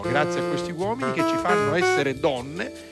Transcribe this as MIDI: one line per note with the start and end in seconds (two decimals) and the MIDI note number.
0.04 0.69 53
1.02 1.13 48
1.19 1.42 64
1.48 1.70 56
1.81 1.98 66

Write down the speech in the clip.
Grazie a questi uomini che ci fanno essere donne,